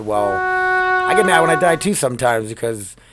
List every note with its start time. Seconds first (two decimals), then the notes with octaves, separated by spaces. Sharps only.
0.16 F#4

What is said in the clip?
Well, I get mad when I die too sometimes because